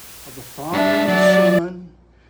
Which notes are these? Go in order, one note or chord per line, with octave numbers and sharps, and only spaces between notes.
G2 D4 E5
F#3 D5